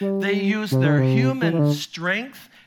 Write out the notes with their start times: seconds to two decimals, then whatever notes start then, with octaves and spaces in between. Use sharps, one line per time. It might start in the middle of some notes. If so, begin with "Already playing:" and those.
0.01 G3
0.71 C3
0.84 D3
0.98 C3
1.42 E3
1.52 E3
1.59 D3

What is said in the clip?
they use their human strength